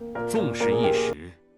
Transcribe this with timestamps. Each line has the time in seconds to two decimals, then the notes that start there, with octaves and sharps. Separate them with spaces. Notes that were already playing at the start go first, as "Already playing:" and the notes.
Already playing: A#3
0.15 A#2 A#4
0.38 A#2
0.60 A#2 A#4
0.72 G#4
0.83 A#3 G4
0.94 G#4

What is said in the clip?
纵是一时